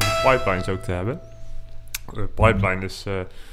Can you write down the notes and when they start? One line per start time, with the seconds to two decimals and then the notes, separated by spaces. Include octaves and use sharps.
0.01 A1 E5
2.40 G2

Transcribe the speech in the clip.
over pipelines ook te hebben. pipeline is uh,